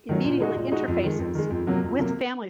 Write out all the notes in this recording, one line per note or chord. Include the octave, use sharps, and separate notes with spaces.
D#3 F#3 C#4
A#2
G#3 D#4 F#4
A#2
G#3 D#4 F#4
F2
D#3 G#3
F2
D#3 G#3
F2
C3 F#3 A#3
F2
C3 F#3 A#3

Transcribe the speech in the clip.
immediately interfaces with Family